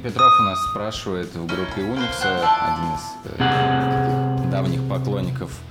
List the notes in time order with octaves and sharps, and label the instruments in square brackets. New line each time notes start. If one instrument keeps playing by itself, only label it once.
[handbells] D#6
[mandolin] C#4 D#4 E4
B5
A#3 B4 C5
F#4 C5 F#6
E4 F4 D5 A5
[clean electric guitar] C3 B3 G#4 F#5